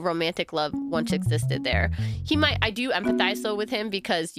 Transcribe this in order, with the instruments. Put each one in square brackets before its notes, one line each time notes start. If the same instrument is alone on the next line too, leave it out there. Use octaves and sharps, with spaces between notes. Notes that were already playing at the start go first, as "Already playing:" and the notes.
[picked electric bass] C#4
A#3
F#3
A#2
C3
C#4
E2
A2
F1
F#2
F#1
[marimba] B3 C#4 F#4 E5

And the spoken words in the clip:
romantic love once existed there. He might, I do empathize though with him because